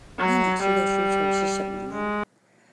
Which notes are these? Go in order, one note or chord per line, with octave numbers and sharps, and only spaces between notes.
F#3
G3
G#3